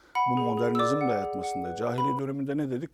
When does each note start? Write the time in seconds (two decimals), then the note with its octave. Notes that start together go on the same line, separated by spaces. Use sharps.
0.15 F#5 B5
0.37 G#4
0.58 G#4
0.75 E6
0.79 D5 D6
1.01 F#5
1.22 G#4
1.43 F#5
1.65 B4
1.86 B4
1.98 B5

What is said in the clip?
Bu modernizm dayatmasında cahiliye döneminde ne dedik?